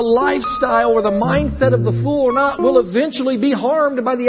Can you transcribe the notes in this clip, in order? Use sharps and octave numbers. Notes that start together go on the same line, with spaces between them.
F#4
D#6
D5
D5
E3
C#2
A#2
C#6
F4